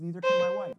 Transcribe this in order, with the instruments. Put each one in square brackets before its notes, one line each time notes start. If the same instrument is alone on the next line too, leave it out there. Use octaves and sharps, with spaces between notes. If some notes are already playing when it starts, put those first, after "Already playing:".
[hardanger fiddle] C5